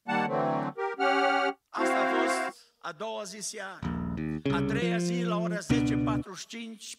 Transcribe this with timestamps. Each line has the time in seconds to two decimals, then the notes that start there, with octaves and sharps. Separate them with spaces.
0.08 D#3 G3 A#3 F#5 A5
0.27 D3 E3 F#3 A3 C4
0.78 G4 A#4
0.99 C#4 G4 F#5 F6
1.78 C4 E4 F#4 C5 F5
3.83 D#1 A#1
4.17 D#2
4.46 C2 C#3
4.82 F3
5.70 C#2 B2 B3 D4